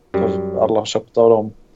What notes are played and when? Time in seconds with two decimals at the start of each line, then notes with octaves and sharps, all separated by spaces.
0.14 F#2 G3